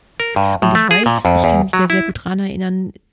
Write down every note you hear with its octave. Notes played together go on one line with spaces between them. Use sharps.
A#4
G2
A2
A3
G#4
A#2
F2
E2
F#3
E4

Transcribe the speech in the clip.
Und ich weiß, ich kann mich da sehr gut dran erinnern,